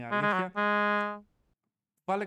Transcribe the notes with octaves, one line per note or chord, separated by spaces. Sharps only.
G#3
G#3
F#3
G#3